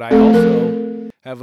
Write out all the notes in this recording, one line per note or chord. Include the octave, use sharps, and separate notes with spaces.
A3 C4 A4
F3 A#4